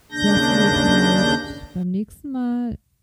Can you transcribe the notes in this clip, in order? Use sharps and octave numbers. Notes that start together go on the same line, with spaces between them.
D#2 C#3 D4 G6 A#6